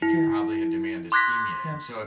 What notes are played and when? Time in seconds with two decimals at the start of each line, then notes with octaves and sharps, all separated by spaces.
0.02 E4
1.12 C6 D6 F#6 G#6 A#6 B6